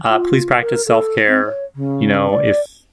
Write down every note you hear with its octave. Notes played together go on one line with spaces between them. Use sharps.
F4
A#4
A4
C4
C#5
C#3
D5